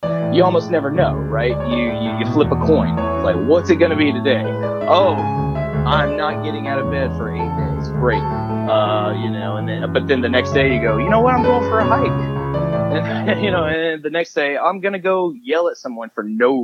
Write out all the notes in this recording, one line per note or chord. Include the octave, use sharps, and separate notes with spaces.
E3 D5
A2
G#3
A2
C#3
D2
G#3
D2
G#3 D5
C#5
G#3 D5
A2
A2
B2
E2
A3
E2
E3 C#5
F#2
G#3
F#2
F#3
A2
A3
A2
G#3 B4
G#3 D5
G#2 E5
G#2 G#5
C#3 G#5
D2
G#3 E5
D2
G#3 D5
G#3
A2
A2
C#3 C#5
E2
G#3
E2
C#3 A4
D2
G#3
D2
F#3 A4
A2
A3
A2
F#3
A2
A3
A2
E3
F#2
G#3
F#2
C#3 C#5
D2 E5
G#3 E5
D2 C#5
E3 A4
F#2
A4
G#3 B4
F#2
B2 C#5
C#2
G#3
C#2
E3 D5
A2 D5
A3 D5
A2
C#3 B4
E2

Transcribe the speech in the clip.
you almost never know, right? You, you, you flip a coin. Like, what's it going to be today? Oh, I'm not getting out of bed for eight days. Great. Uh, you know, and then, but then the next day you go, you know what? I'm going for a hike. And, you know, and the next day I'm going to go yell at someone for no